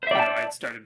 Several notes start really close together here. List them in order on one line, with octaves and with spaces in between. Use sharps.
C5 E5 D5 G5 A5